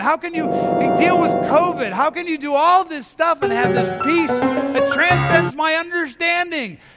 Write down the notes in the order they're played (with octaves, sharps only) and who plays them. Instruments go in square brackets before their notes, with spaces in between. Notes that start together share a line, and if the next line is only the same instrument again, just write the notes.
[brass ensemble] G1 C2 D#3 E3 F#3 F5
[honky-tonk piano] G4
F#3
F#3
E6
A5
B3
C4
C#4
C#5
F6
C#2
F3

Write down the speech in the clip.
How can you deal with COVID? How can you do all this stuff and have this peace that transcends my understanding?